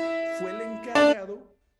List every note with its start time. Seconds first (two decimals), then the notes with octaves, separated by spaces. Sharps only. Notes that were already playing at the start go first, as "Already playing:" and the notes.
Already playing: E4 E5
0.95 D4 D5